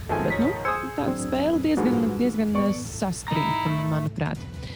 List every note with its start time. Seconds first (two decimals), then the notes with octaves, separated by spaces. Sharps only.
0.09 F#2 B2 D#3 F3 G#3 A4 G#5
0.30 C#5 A#5 B6
0.65 G#4 C5 G#5 D#6 E6 G#6 C#7
1.07 F#3 C4 D4
1.77 G#2 D3 F3 G3 F#4 B4
2.55 B3 D5 C#6
3.28 D#4 E4 A#5
3.66 A3